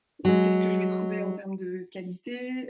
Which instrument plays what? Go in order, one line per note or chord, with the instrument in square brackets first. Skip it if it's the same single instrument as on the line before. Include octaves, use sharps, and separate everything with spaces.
[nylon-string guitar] F#3 G#3